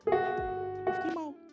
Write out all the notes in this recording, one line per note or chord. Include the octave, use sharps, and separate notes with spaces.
G#4
F#4
F#4